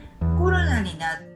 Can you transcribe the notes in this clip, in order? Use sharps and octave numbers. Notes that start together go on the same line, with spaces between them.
E2